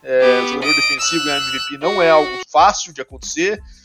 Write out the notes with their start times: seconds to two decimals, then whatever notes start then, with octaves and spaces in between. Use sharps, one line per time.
0.20 B3 G4
0.62 D#5 D7
1.00 E6 F#6
1.82 F#4